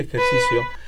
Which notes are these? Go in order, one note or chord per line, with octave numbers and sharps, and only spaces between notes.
B4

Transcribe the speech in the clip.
ejercicio,